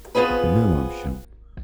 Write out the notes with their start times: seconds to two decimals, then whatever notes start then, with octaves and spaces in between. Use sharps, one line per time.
0.15 B3 C4 F4 G#4 B4